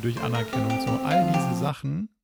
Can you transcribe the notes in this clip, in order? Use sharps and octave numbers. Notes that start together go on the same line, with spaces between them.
A3 C5
A#4
C4 G4
G4
C4 G4
F4
F3
G4